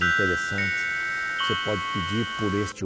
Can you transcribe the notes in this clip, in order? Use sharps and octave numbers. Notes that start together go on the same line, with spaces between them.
E6 F#6 G6 B6 F7
A#6 C#7
C#6 F#7 G7